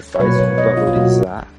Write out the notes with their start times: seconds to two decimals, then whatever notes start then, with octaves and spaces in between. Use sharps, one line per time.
0.15 C#5
0.19 B2 F#3 A#3 B4
0.39 C#5
0.58 D#5
0.77 F4
0.87 F4
0.96 B2 F#3 A#3 F#4